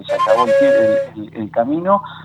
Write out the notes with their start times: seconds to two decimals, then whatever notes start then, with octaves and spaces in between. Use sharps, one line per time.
0.09 D5
0.19 C6
0.28 C#5
0.37 C6
0.47 C#5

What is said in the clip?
Y se acabó el, el, el, camino